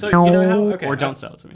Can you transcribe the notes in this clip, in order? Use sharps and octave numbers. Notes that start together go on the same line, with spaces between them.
F3
F#3
G#3